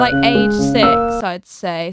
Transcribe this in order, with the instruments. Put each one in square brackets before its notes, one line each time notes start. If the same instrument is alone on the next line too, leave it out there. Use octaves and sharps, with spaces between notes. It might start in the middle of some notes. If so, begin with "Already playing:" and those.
Already playing: [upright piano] F#6
C#3
G#3
C#3
A#3 E6